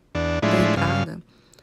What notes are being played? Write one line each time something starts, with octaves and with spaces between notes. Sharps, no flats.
E2 D4
A2 F3 G#3 D4 E4
G2 C#3 F5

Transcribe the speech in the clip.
Da entrada,